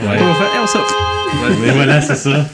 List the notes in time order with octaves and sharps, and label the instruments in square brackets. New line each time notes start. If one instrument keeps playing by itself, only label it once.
[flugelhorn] G#4 [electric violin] C5